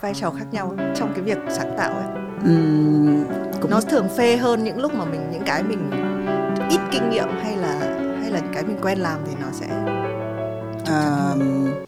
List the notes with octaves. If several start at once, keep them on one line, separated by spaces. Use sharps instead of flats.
C#3
C#3
G3
C#3 C#4 E4
D4
C#3
C#3
D4 F#4
F#4
B2 C#4 E4
B2
E4 G4
G3
G3 B4
A4
G3 G4
F#4 A4
G3
B2
B2 D4 F#4
G3 C#4 E4
G3 C#4
B2
C#4 E4
G3
B2
B2
F#3
F#3 D4
C#4
B2
F#3
C#4
G3 D4
C#3
D4 F#4
G3
C#3 E4 G4
G3
G4 B4
G3
F#4
C#3 E4 G4
F#3 B4
F#4 A4
F#3
F#3 F#4 A4
C#4 E4
F#3
C#4
F#3
C#4
F#3 D4
F#3
C#4
A2
F#3 D4
F#3
D4 F#4
A2
A2 E4 G4
G4 B4
F#3
A4 C#5
A2
C#5 E5
F#3 C#5 E5
A2
F#3
F#3
C#3 D5
A4 C#5
F#3
C#5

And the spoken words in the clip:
vai trò khác nhau không? Trong cái việc sáng tạo ấy uhm, cũng... nó thường phê hơn những lúc mà mình những cái mình ít kinh nghiệm hay là hay là những cái mình quen làm thì nó sẽ à,